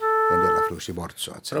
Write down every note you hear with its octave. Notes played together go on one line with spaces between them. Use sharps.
A4